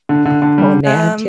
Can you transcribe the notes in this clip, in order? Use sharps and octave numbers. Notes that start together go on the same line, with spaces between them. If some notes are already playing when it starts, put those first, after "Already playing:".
D3
D3
D3
G3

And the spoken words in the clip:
Pornertin?